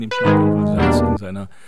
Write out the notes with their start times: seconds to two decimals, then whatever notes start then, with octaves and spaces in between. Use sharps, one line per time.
0.11 B4
0.24 G#2 D#3 G#3
0.78 E2 B2 G3 A#3 D4